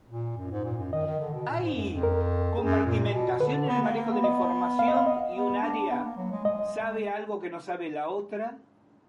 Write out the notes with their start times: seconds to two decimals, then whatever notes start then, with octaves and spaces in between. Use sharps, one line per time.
0.09 A#2
0.37 F#2
0.51 G#2
0.65 A#2
0.78 F#2
0.93 D#3 D#5
1.06 D#3
1.20 D3
1.34 B2
1.47 A#2
1.62 G#2
1.75 F#2
1.90 F2
2.03 A#4
2.58 F#2 G#4
2.86 A#2
3.14 B2
3.40 D3 B4
3.68 B3
3.82 A#3
3.97 A#3
4.10 B3
4.24 D#5
4.79 F5
4.88 D#5
4.97 F5
5.06 D#5
5.34 B3
5.62 D4
5.90 B3
6.04 A#3
6.17 F#3
6.31 G#3
6.45 G#3 D#5